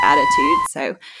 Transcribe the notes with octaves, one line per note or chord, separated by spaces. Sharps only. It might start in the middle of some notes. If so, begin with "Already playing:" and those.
Already playing: B5
C6